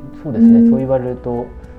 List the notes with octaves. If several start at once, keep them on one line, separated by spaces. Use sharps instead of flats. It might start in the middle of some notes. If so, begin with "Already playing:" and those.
A#3